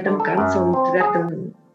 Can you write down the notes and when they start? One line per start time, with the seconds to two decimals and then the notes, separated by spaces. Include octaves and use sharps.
0.05 D3
0.20 A4
0.37 F#2
0.73 C4
1.00 G#4